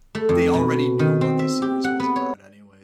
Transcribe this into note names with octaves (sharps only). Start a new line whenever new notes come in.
A3
F2
B2
D#3
C4
E5
G4
F#5
B3
C#5